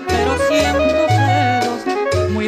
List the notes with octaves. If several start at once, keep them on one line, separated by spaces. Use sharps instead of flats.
F#4
G#4
B4
C#5
D#5
F#5
C#5
D#5
D#5
F#5
G#5
F#5
F#4
G#4
C#5
D#5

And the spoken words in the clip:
pero siento celos muy